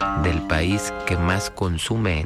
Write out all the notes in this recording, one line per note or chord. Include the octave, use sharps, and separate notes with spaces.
G2
G#4 C5 F5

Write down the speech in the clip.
del país que más consume